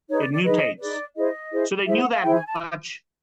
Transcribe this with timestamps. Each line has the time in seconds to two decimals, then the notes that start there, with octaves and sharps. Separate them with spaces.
0.09 D#4 G#4 B4 C#5
0.20 D5
0.32 D5
0.44 D#4 G#4 B4 D#5
0.80 D#4 G#4 B4 D5
1.16 E4 G#4 C5 D#5
1.51 E4 G#4 C5
1.87 E4 G#4 C5 E5
1.98 F#5
2.10 F5
2.22 E4 G#4 C5 G5
2.34 G#5
2.46 A5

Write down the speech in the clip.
it mutates. So they knew that much